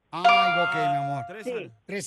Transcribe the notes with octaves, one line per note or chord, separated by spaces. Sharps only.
F5 D6